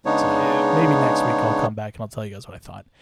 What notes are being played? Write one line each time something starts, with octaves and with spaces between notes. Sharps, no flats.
C#3 G#3 B3 D4 D#4 C#5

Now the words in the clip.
So Yeah. maybe next week I'll come back and I'll tell you guys what I thought.